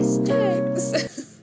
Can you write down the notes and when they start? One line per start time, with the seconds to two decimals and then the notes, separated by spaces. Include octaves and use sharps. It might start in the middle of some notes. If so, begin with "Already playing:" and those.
Already playing: C3 G3 A#3 D#4
0.30 C#5